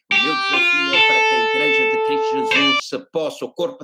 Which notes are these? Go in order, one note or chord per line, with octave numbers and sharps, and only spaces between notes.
G4
F4
A4
C5
D5